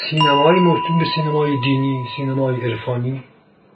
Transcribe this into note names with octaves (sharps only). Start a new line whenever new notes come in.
B5 F7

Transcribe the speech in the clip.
سینمای مرتون به سینمای دینی سینمای عرفانی